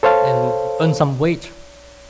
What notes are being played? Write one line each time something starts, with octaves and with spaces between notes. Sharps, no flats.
A4 C5 C#5 F5 A5